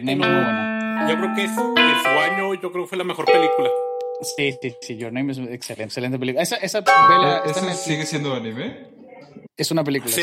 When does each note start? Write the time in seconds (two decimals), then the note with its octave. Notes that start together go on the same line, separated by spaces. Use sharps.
0.23 A3
0.97 D#4 G#5 A#5
1.21 G5
1.57 B3 A#4
1.77 E4 F4 B4
2.05 G4 C5 E5
3.27 A4 B4 G5
6.86 A4 C#5 G5 C#6